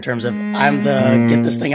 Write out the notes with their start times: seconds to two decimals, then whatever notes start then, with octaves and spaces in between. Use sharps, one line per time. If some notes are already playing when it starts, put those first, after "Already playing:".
0.19 G#3
0.99 A#2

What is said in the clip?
terms of I'm the get this thing